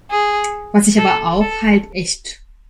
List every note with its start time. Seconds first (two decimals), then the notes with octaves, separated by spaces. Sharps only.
0.11 G#4
0.98 A4
1.41 A4